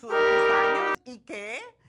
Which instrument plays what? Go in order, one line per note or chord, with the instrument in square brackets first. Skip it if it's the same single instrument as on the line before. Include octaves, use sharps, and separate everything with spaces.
[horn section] G3 D#4 G4 [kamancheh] A#4